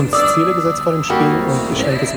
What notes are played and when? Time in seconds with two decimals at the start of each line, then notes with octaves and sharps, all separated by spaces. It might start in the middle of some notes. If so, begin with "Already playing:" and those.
0.13 D5 D#6 E6
1.10 G3 A#3 F#4